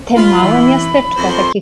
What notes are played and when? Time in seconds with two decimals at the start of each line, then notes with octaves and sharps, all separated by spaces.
0.16 F4 B5
0.42 E3
1.16 F2 A#4 C5
1.29 C6